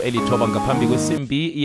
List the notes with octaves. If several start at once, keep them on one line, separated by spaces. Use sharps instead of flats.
G#2 G#3 C#4 C#6
D#6
C#6
G#5
G#2 D#3 A#3 F#5
D#5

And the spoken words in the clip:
elithoba ngaphambi kwesimbi